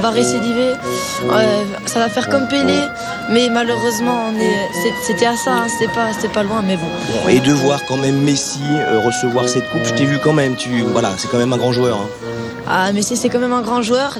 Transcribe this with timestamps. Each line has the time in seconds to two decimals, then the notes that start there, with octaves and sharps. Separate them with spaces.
0.12 B2 F5
0.83 B2 C#5
1.19 B2
1.55 C#5
1.90 D#5
2.25 G#2 F5
2.61 F#2
2.97 F5
3.67 A#2 A#5
4.03 F3 G#5
4.39 F#3 A#5
4.74 F3 B5
5.09 F3 A#5
5.45 F#3
5.80 F3
6.16 F3
6.52 C#3 G#5
6.87 F3
7.23 F#3
7.59 F3
7.93 C#3
8.64 F#5
9.36 B2 D#5
9.71 A#2
10.78 B2 C#5
11.48 B2 B4
11.84 F#2
12.20 A#2 A#4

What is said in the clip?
va récidiver, Euh, ça va faire comme Pelé, mais malheureusement c'était à ça, hein, c'était pas, pas loin, mais bon. Bon, et de voir quand même Messi euh, recevoir cette coupe, je t'ai vu quand même, tu, voilà, c'est quand même un grand joueur. hein. Ah, Messi c'est quand même un grand joueur.